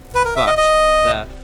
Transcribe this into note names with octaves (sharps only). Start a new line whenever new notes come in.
B4
A#4
E5
D#5
D#5